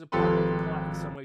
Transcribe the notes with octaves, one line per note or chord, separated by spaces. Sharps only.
G#1 F3 G4 A4 B4 C6